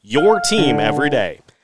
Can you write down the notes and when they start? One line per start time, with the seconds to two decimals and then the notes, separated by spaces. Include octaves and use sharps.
0.17 F5
0.58 D3